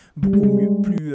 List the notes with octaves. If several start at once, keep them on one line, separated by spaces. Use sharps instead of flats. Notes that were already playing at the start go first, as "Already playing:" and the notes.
G3
G#3
G3